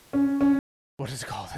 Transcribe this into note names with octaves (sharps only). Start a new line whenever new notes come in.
C#4
C#4